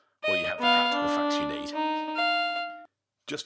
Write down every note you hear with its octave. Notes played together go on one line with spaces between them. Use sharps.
D#5
B3 F5
D4
D#4
F5